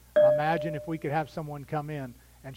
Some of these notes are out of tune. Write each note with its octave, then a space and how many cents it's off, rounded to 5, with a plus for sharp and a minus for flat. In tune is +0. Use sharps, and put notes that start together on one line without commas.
D5 +35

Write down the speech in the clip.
Imagine if we could have someone come in and